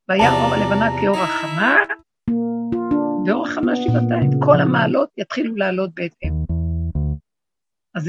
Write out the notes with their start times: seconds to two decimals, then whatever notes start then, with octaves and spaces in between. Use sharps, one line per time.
0.19 E2 C3 F3 D5 A5 A#5
1.14 D#4 E4 E5
2.28 A#3
2.72 F4
2.91 D4
3.63 B3
3.88 A#2
4.22 C#3
4.54 F3
6.24 D#2
6.49 E2
6.95 D2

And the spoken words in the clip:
והיה אור הלבנה כאור החמה, ואור החמה שבעתיים. כל המעלות יתחילו לעלות בהתאם. אז